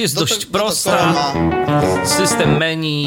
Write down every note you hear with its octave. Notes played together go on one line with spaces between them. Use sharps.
F3
E3
B4
E2
F#4
D3
F#2
A#4
D4
A#3
D2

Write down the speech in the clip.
jest Dodat- dość prosta. ma System menu